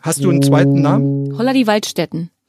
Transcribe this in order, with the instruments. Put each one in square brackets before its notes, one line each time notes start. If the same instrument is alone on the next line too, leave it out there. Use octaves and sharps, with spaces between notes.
[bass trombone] C#3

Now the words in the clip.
hast du einen zweiten Namen? Holla die Waldstetten.